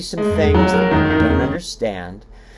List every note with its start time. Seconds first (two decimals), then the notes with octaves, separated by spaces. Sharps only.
0.17 G#3
0.30 F#2
0.35 G#3
0.42 E2
0.54 F#3
0.74 A#4
0.91 E2 D#3
1.04 F#2
1.10 D#3
1.17 E2
1.29 E2 C#3